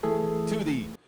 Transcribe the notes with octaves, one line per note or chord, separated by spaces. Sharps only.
E3 A3 G#4 A4